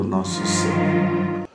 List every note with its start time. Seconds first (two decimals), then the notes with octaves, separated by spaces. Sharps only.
0.23 G2 D#3 F3 F#3 F4